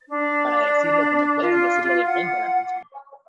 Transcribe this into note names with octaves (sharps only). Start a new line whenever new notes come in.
D4
F4
F#5